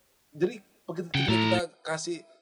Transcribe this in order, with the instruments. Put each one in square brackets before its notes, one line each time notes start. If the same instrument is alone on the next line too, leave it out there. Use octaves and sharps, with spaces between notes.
[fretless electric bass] C#3 [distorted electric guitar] F#5 G5
[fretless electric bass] A2 [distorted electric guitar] A4 A#5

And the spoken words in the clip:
jadi ketika kita kasih